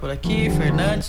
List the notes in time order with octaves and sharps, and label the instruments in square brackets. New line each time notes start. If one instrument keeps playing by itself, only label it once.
[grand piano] D#2 [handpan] F3
[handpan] D#3
[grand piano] D3 G3
[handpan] D#3
[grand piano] D#2 [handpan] D3